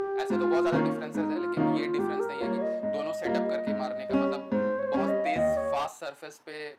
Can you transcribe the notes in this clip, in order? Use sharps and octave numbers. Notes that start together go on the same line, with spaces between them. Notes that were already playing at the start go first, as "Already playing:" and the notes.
Already playing: G4
G#2 F4
D#3 A#3 C#4 F4
G#2 D#4
F4
D#3 A#3 C#4 D#4 F4
D#4
F4
G#2 G4
A#4
G3 A#3 F4 C#5
C#5
D#5
G#2 D#5
G3 A#3 F4
G#2
G3 C#4
G#2 C5
C#5
C5
G3 C#4 C#5
D#5
F5
D#2 D#5
C#5